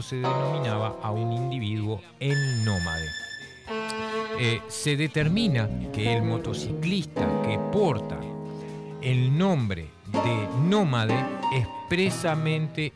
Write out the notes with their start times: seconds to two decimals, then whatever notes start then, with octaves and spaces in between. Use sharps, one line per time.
0.24 E3 F#3 C4 D#5
1.10 F4
2.31 A6
3.68 A3
5.21 D#1
5.37 C#3
5.69 B1
5.84 C#3
6.06 A#3
6.22 E3
6.44 D2
6.70 D#3
7.16 D#3 G#3 A3 B3 C#4
10.14 A#3 C#4 D4 A4 D5 D#5
11.09 G3 C4 D4 G4 C#5
11.43 A#5
12.06 B2 E3